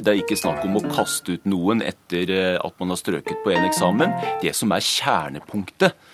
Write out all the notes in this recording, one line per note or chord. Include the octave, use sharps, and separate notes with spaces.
A#4
D#7
D2
E5
F3
D3
F6
A4
D#4 A#5
F3
C3 F3 F5
A4 G5